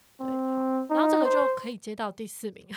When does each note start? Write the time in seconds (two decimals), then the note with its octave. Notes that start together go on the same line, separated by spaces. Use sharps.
0.20 C4
0.90 D#4
1.25 C5